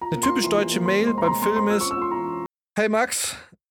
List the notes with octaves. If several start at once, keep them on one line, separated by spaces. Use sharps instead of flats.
F4 A#5
A#3
C6
F4
E3 C6
E3
A#3
C4 C6
G#3
C6
C4 A#5
C6
G#3 A#5
G#3 C6
C4 C6
F4 E6
C#6
C#4
E6
F4 C6
E3 A#5
C#4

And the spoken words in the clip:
Eine typisch deutsche Mail beim Film ist: Hey Max,